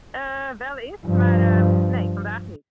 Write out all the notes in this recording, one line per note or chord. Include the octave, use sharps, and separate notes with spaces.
G2 F3